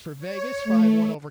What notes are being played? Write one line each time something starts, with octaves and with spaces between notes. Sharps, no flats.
C#5
A3